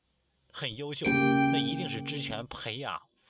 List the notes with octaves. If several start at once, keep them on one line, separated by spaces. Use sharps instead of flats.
C#3 A#3 G4 G5